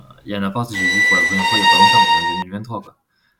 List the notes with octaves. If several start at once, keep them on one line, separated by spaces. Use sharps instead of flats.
B6
A#5